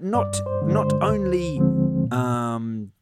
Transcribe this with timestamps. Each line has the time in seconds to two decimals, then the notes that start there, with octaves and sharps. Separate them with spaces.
0.15 G2 D5
0.46 C5
0.62 D3 G#3
0.78 C5
1.09 D2
1.56 D3 F3 G#3 C4
2.04 A#2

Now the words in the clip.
not not only um,